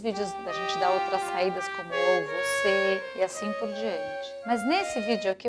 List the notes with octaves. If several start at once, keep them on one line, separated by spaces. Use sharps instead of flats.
G4
G4 D#5
F4
F4
G4
G#4 C#5
A#4 C#5
A#4
C5
C#5 D#5
G5
F5
D#5